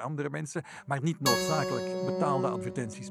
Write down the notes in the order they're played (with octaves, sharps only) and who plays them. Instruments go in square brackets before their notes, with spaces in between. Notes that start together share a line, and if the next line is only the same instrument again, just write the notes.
[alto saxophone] F#3 [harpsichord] C#5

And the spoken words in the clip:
andere mensen, maar niet noodzakelijk betaalde advertenties